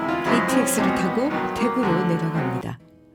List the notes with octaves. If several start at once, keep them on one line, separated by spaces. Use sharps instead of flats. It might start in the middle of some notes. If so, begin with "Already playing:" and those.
Already playing: E2 C3 E3 G#3 E4
F4
F#2 C#3 F3 G#3 E4
C4
C#4
C#2 B2 G3 C4
B3
G2 D#3 F#3 B3
A#3
D2 D3 F#3
C#2 C#3 F#3 C4